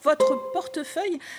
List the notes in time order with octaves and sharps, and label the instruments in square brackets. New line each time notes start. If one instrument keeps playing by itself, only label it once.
[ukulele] C5